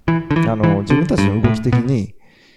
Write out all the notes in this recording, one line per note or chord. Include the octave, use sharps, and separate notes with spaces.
E3
D3
E3
E3
D3
G2
A2
B2